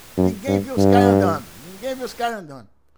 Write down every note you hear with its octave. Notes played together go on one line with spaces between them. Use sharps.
F#2
G2
G2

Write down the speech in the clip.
Ninguém viu os caras andando. Ninguém viu os caras andando.